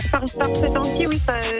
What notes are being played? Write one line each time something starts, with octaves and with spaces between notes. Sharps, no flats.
D#3 F#3 A#3 C#4 A#4